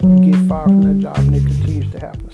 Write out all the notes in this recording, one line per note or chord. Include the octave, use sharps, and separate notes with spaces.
F#3
G3
C#2
G1